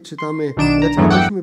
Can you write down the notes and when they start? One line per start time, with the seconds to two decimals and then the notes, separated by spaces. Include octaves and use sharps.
0.18 C6
0.57 B1 D#3 D4 D7 E7
0.82 A#5
0.97 E2 G2 E3 F#3 A3 B3
1.10 F#5 G5 D6 E6